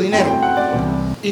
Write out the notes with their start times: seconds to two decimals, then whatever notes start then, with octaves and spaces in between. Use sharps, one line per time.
0.12 F#2 F#3 A3 C4 E4 G5
0.28 G5
0.43 F#5
0.57 D5
0.72 C2 C3 E3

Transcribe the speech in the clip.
dinero. Y